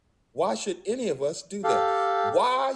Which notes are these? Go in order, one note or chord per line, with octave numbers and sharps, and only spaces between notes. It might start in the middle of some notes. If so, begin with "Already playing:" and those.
G4 A4 F5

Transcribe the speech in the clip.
Why should any of us do that? Why